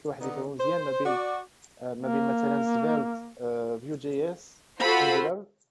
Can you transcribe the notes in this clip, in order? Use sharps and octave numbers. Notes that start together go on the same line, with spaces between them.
D3 B3 D#4
C5
F#4 D5
A#3
F4 F#4 A4 C5 B5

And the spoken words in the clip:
الواحد يفهمو مزيان ما بين ما بين مثلا Svelte Vue JS Angular